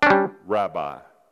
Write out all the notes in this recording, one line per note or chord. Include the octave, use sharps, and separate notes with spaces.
G3 C#4 D4